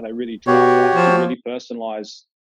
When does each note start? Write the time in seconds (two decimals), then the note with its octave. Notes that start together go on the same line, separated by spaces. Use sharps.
0.47 B2 F#4 G4 C#5
0.95 F3